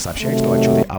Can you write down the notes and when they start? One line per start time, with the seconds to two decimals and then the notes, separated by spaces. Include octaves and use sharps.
0.22 C3 D#3 F#3 A3